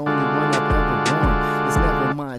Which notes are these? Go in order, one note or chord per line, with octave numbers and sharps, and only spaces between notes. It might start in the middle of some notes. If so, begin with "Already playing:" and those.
D3 G#3 F4 F#4 A4 D5